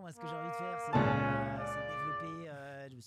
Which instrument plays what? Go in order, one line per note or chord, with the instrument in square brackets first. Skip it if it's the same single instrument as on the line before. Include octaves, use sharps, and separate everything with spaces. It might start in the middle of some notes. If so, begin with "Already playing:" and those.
[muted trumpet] A#3
[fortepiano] C#2 A#2 A5 [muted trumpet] C#4
[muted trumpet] D5